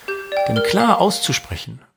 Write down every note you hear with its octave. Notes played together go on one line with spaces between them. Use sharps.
G4 G6
D5 G5
A#4 F6
F5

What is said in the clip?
Denn klar auszusprechen,